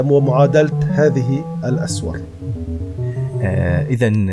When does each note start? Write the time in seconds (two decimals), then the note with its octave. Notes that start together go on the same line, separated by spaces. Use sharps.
0.19 D3
0.35 D3
0.45 E3
0.72 D3
0.89 F#3
1.05 E3
1.69 D3
1.76 E3
1.89 G2
2.02 E2
2.14 F#2
2.41 F#2
2.55 E2
2.67 E2
2.80 F#2
2.98 B2
3.16 C3
3.33 B2
3.50 C3
3.68 D3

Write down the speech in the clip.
ومعادلة هذه الأسوار. اذا